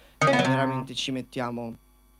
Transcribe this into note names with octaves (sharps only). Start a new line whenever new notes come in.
D#3
C#4
B3
F#3
C3